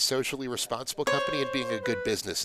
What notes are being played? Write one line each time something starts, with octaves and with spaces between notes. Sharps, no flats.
C5 C#5
B4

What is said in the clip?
socially responsible company and being a good business,